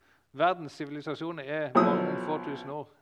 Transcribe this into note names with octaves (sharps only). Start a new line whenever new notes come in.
B1 F3 F#3 E4 D#6 E6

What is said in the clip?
Verdens sivilisasjoner er bare noen få tusen år.